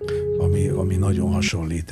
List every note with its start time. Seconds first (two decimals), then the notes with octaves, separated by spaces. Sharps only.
0.01 F2 C#3 F3 G#4
0.35 F2 C#3 F3
0.69 F2 C3 D#3 G#3 F#4
1.03 F2 C3 D#3 G#3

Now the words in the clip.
ami, ami nagyon hasonlít